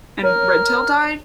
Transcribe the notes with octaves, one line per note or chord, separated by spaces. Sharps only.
A#4 C#5 F6